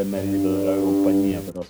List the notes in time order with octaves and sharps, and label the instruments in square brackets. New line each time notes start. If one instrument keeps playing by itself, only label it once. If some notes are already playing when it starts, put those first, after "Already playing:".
[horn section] G2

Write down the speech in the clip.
è merito della compagnia, però.